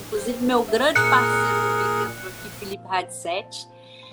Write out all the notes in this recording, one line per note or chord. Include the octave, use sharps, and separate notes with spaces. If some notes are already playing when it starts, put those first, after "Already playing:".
A#2 G#4 A#4 F#6 C#7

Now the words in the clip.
Inclusive, meu grande parceiro, vi que entrou aqui, Felipe Radset,